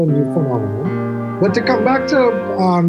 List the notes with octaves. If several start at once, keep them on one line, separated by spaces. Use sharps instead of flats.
C3
G#3 D4 G4
A#2
G#2 A#3 F4 C5
G2
F2
G2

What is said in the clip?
a new phenomenon. But to come back to, um,